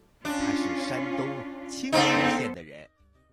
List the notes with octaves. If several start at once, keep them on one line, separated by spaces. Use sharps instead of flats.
C#4 D4 F4
C#3 B3 C4 D#4 A4 C5